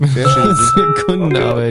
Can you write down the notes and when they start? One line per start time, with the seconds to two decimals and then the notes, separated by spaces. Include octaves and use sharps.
0.25 E6
0.59 E6
0.78 G#4
1.31 F#4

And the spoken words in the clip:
querschnitt. Kunden Ja,